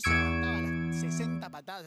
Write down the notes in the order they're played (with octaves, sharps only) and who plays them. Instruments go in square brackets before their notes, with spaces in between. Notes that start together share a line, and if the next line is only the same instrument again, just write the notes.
[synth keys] E2 C#6 E6 G#6 D7